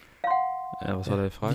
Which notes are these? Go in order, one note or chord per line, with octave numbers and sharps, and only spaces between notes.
F5 F#5 C6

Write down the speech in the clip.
Ja, was war deine Wie Frage?